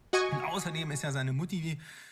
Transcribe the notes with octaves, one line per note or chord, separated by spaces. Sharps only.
F#4 D#5 G#5 C#6